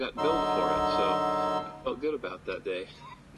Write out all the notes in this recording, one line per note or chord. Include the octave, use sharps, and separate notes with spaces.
F#2 D3 F#3 D#4 C6 E6